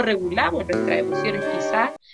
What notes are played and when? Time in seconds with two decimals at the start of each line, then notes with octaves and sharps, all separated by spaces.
0.22 E2 G2
0.73 A2 B3 C4 F#4
1.12 D3 G4 C#5 G5
1.42 D4 D#4 D#5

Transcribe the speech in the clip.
regulamos nuestras emociones? Quizás